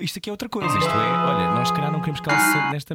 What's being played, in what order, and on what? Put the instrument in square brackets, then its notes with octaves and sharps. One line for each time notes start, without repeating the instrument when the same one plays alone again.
[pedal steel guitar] D3 F3 C5 [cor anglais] D#4
[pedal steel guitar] F3 [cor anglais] G#4 [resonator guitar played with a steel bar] B4 E5
[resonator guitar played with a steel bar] G3 D#4 [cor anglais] F#4 [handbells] G#5 F6 C7 [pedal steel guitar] F#6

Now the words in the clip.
isto aqui é outra coisa. Isto é, olha, nós se calhar não queremos que ela se sente nesta